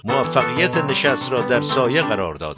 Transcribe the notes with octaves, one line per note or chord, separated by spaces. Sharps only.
G3 B3 F#4 A4
E3
B3 F#4 A4
B2
F#3 C4
G3
D4 F#4
C3
G3 B3
D3
A3 C4 G4
C3
G3 D4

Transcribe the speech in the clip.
موفقیت نشست را در سایه قرار داد.